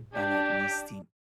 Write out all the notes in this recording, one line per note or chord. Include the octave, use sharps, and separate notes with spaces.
D4 G4